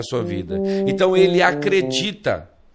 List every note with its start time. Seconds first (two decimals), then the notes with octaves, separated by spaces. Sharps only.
0.17 F3
0.49 G3
1.15 F3
1.47 D3
1.79 C3